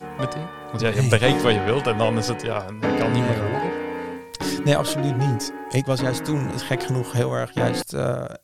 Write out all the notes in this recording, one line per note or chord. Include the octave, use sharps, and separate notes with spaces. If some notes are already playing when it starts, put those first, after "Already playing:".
Already playing: D2 D3 F#3 A#3
D5
D2 D3 F#3 A#3
B4
F2 D3 G#3 B3
G#4
A#4
F#2 D3 F#3
D4
D#4
F4
F#4
G#4
F#1 F2 D#3
F4
F#4
F2 D3 F3 B3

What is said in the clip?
meteen? Want ja, je Nee. bereikt wat je wilt en dan is het, ja, je kan niet Nee, meer hoger. Nee, absoluut niet. Ik was juist toen, gek genoeg, heel erg juist eh,